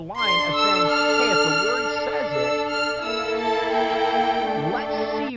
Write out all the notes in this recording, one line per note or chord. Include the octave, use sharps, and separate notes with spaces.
D4 A4 C6
E6
F6
D4 A4
E6
F6
A#3 E4 A4 E6
A5
G5
A3 D4 A4